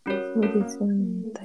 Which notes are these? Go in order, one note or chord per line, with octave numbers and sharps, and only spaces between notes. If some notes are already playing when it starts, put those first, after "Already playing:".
G3 C#4 F#4 A#4 C#5
A3 C#4 F#4 A#4 C#5
A#3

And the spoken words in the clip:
そうですよね